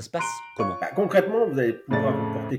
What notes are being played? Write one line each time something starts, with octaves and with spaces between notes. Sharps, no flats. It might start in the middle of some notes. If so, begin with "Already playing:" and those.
A#5 C6 F#6 D7 G7
F4 C#5 C#6
G4
F2 A2 C#3 A3 D5 A6